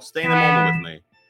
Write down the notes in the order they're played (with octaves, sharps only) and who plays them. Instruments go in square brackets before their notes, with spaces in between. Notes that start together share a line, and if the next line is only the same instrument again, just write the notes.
[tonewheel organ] E3 [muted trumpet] B3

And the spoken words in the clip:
Stay in the moment with me.